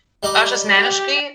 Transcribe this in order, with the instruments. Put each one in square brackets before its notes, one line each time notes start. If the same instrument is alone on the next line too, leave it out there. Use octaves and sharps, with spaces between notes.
[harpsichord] G3 D#4 D5
[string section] G4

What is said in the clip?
aš asmeniškai